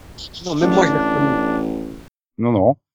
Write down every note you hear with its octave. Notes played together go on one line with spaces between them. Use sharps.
A1 D4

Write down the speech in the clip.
Non, même moi, je l'ai reconnu. Non non.